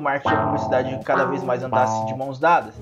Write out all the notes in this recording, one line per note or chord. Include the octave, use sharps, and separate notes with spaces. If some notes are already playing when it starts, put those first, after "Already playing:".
F#2 A2 C3 D#3 C4
F3 F#3 F#4 G4 D5
A2